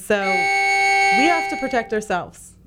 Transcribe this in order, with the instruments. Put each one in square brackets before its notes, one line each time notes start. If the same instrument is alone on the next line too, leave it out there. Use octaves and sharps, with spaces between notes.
[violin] G4 C#7